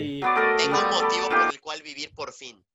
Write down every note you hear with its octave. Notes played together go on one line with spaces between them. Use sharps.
F#3 B3 D5
A3 A4 A#4 D#5
G3 B3
A4 D5 B5
F3 A#3 D#4 G4